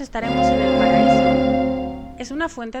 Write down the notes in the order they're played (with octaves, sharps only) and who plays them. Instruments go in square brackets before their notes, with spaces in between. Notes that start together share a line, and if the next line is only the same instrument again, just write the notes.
[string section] D2 F5 [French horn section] F#3 C4